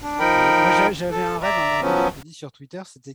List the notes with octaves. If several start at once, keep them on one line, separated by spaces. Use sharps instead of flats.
D4
F3 D#4 A#4 G5 B5
A4
D5 E5 A#5
F3 F#3 B3 C#4